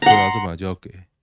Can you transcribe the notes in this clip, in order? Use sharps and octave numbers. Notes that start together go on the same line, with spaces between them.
F#5 A#5 C6